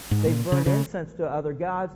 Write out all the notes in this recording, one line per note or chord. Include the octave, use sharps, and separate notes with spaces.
G#2
A#2
C#3
C#3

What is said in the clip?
They've burned incense to other gods.